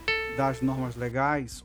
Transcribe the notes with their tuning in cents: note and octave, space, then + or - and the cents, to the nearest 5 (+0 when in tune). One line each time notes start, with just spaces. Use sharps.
A4 +10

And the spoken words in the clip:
das normas legais